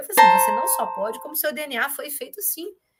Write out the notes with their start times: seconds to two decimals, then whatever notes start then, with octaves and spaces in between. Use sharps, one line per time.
0.17 C5 A5 A#5